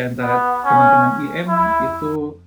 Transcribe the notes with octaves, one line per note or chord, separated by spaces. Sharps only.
B3
C#4
E4